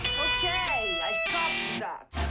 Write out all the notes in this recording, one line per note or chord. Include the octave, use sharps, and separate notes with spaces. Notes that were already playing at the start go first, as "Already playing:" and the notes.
B4
E5
A#2 G4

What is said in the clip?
Okay, I've copped to that.